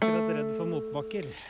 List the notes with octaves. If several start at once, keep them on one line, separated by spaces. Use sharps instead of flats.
A3